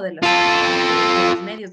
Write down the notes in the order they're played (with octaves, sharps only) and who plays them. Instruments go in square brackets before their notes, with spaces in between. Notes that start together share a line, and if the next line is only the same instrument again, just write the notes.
[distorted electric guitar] F4 A4